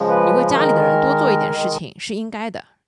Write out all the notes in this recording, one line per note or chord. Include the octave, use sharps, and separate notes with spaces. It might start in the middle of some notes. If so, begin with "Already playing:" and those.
Already playing: C#3 F3 G#3
B4
D#3 G#3 A#4
D#3 G#3